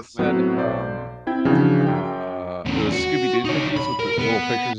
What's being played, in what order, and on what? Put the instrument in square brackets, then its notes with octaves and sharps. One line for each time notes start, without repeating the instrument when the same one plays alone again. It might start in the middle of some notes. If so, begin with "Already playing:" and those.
[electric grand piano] A2 F#3 B3 C4 F#4
B1 C5 D5
C4 E4 G5 G#6
C#3 E3 F3 D4 F#4 C#5
F#2 G5
[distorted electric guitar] E2 C#3
F#4
D#4 C#5
B5
A#4
B3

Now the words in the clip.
it snack. said, um, uh, it was Scooby Doo cookies with the little pictures